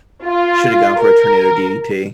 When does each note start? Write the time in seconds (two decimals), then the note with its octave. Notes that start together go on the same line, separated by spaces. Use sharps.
0.25 F4
0.99 A#4